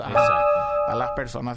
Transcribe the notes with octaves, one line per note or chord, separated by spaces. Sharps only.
D5 G#5 D#6 E6